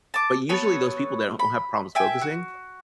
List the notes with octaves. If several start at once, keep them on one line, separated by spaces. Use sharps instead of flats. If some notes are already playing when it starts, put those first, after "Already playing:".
A5 D6
B3 A4 B4 C#5
B5
E5 G5 G#5
F#4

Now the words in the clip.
But usually those people that don't have problems focusing